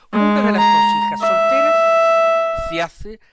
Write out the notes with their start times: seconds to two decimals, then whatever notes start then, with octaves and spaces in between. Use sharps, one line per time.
0.13 G#3
0.58 A#5
1.21 E5